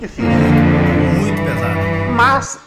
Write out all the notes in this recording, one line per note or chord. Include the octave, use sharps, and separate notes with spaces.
F2 D3 F3 A#3
G2 E3